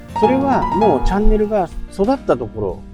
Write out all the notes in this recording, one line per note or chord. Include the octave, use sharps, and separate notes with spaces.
A#5
A#2 F#3 A#3 G#5
A#5
B5
A#5
B2 A#3 G#5